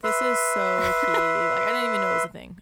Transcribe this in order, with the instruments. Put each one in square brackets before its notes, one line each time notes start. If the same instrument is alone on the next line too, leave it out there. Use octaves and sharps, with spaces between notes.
[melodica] B4 E5 C6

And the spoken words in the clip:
this is so key. like I didn't even know it was a thing.